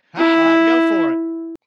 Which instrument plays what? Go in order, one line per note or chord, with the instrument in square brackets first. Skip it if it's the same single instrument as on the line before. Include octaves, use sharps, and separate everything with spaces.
[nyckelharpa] E4